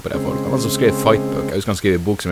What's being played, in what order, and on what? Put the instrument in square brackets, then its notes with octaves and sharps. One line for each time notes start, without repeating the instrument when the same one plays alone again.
[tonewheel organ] C#3 G#3 C4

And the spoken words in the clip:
på de folk. Han har altså skrevet fightbook. Jeg husker han skrev en bok som